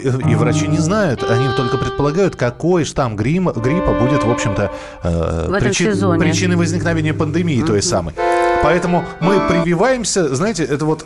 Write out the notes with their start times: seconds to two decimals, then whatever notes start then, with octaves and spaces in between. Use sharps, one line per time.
0.22 G2 D#3
1.18 G4
3.57 D4 C5
5.93 G#2 F3 D4 E4 G4
8.18 F4 A4 B4 C5
8.85 G4 F#5
9.21 A3 D4 E4 C#6 D6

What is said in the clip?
э, И врачи не знают. Они только предполагают, какой штамм грима, гриппа будет, в общем-то, э, В сезоне. причиной возникновения пандемии той самой. Поэтому мы прививаемся, знаете, это вот...